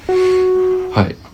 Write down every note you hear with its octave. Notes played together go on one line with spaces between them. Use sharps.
F#4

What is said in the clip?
はい。